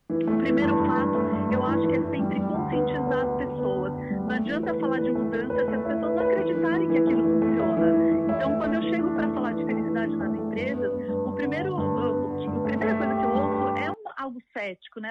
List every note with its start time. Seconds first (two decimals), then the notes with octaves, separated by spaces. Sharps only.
0.10 E3
0.27 A3
0.45 E3
0.62 G2
0.80 G2
0.97 G2
1.15 A3
1.32 G2
1.49 G2
1.67 E3
1.84 E3
2.01 E3
2.19 G3
2.36 G3
2.54 D2
2.71 B3
2.89 D3
3.06 B3
3.23 D2
3.41 D2
3.58 B3
3.76 D3
3.93 D2
4.11 G3
4.28 A3
4.46 E3
4.63 B4
4.80 E3
4.98 B4
5.15 A3
5.33 A3
5.50 B4
5.68 A3
5.85 E4
6.02 B4
6.20 B4
6.37 E3
6.55 E3
6.72 E3
6.90 E3
7.07 A3
7.24 E3
7.42 A3
7.60 E4
7.77 E3
7.94 E3
8.11 E3
8.29 E4
8.46 A3
8.64 A3
8.82 E3
8.99 D4
9.16 A3
9.33 D4
9.51 E3
9.69 A3
9.86 E3
10.03 D4
10.21 A3
10.38 A3
10.55 G2
10.73 B3
10.91 B3
11.08 G2
11.25 G2
11.43 D3
11.60 D3
11.78 G2
11.95 B3
12.13 B3
12.30 D3
12.47 G2
12.65 A3
12.82 A3
13.00 G4
13.17 G4
13.35 G2
13.52 G4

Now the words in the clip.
o primeiro fato, eu acho que é sempre conscientizar as pessoas. Não adianta falar de mudança se as pessoas não acreditarem que aquilo funciona. Então, quando eu chego para falar de felicidade nas empresas, o primeiro, o, o, a primeira coisa que eu ouço é um, algo cético, né?